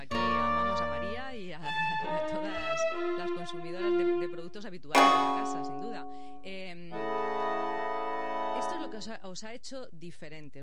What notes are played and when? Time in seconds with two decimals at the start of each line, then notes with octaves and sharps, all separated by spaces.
0.11 D#2 A#3 A#4 C#5 D5
1.66 A5
2.03 D#4
2.48 E5
2.95 F4
3.78 F4
4.95 C#3 F#4 G#4
6.92 C#3 A3 E4 D#5 F#5 A5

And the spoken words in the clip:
Aquí amamos a María y a, y a todas las consumidoras de, de productos habituales de la casa, sin duda. Eh, esto es lo que os ha, os ha hecho diferentes.